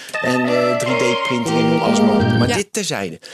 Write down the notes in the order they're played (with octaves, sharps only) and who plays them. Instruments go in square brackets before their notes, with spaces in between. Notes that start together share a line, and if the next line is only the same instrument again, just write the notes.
[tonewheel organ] D#5 A5
[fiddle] D4 [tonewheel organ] E5
[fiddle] C#4 A#4 [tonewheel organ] C6
[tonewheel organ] E3 [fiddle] G4 A#4
[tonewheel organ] G#3 A#3
G2 A#2 G6